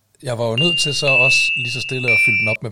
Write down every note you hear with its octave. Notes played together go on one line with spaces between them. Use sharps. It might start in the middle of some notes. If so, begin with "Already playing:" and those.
F7
E7
D7